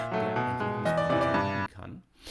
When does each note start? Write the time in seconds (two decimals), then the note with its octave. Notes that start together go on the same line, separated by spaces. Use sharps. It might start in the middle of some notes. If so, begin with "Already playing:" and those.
Already playing: A#2 E5
0.11 F#3 A3
0.36 B2
0.60 G#3
0.85 E2 D#5
0.97 D5
1.09 C3 E3 D5
1.21 D5
1.34 G2